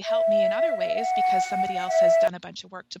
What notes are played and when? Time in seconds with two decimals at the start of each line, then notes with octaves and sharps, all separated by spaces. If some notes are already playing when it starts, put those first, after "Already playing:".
0.04 E5
0.96 F#5
1.89 E5